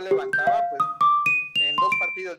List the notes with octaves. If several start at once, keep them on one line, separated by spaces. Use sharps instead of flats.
G4
G6
F5
D#6
D6
D#7
F7
C6
D7